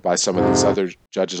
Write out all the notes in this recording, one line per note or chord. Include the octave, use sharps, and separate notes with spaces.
F2 G#2 C3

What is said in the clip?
by some of these other judges